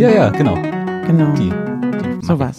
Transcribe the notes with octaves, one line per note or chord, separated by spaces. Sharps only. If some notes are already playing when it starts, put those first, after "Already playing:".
F#3 B3
D#2 C#4
F#4
D#3
G#4
D#2 F#4
D#4
F#3 F#4
F#2 F#4
D#3
F#2 D#4
F#3
C#2 G#3
B2
C#2 B3
G#3
F#3
B3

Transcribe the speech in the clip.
Ja, ja, genau. Genau. Die. Die Sowas.